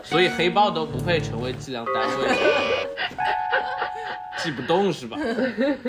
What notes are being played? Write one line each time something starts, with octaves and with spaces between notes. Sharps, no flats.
A#3 F#5
A1 D3
G4 C5 C#6 D#6 B6
A#4 B4 C#5 D5
F#5 G#5 A5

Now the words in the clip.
所以黑豹都不配成为计量单位，记不动是吧？